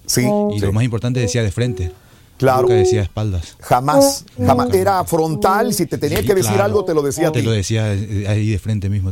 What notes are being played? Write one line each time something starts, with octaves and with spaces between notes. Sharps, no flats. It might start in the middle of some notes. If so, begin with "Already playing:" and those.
G#3
B3
F#4
F#4
C#4
B3
G#3
F#3
D#3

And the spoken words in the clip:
Sí. Y sí. lo más importante decía de frente. Claro. Nunca decía espaldas. Jamás, jamás. Nunca, Era frontal, si te tenía Sí, que decir claro. algo, te lo decía a ti. Te lo decía eh, ahí de frente mismo.